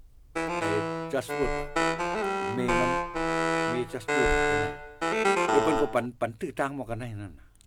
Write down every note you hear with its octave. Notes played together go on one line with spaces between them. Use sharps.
E3
F3
E3
D3
E3
F3
A3
G3
F3
E3
D3
E3
A3
G3
F3
A2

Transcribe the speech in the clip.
ไอ้ just wood ว่ะ เมมัน มี just wood ว่ะจะไหน เออเปิ้นก็ปันปันตื้อตังมากันได้นั่นน่ะ